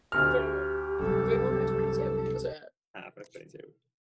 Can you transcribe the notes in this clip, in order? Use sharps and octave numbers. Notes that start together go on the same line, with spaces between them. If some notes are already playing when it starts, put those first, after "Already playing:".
D2 G4 F6
C2 F#2 A4